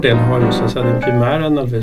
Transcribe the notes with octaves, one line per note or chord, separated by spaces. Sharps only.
G2 B2 F3 D#4 F4
F3 G3 B3 D4 D#4 F#4
G#3 C4 D4 C5
D5 G#5 F#6 C#7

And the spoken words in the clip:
del har ju så att säga, den primära